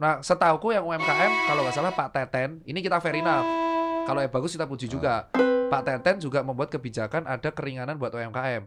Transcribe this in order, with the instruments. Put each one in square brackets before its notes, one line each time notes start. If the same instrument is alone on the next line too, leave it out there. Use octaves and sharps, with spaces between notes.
[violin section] E4 F#4 B5 [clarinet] C#6
[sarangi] E4
[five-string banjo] C4 B4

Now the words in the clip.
Nah, setauku yang UMKM kalau nggak salah Pak Teten, ini kita fair enough. Kalau yang bagus kita puji Ah. juga. Pak Teten juga membuat kebijakan ada keringanan buat UMKM.